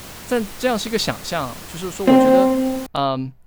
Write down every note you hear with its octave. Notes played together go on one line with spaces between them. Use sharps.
C4